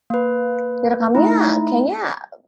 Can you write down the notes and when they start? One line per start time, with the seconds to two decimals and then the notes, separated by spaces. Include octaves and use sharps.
0.10 A#3 B4
1.15 A3 D#4 E4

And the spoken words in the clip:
direkamnya kayaknya